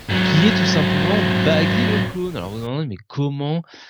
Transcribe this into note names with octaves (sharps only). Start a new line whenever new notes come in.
G#2 F#3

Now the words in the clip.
qui est tout simplement Baggy le clown. Alors vous vous demandez mais comment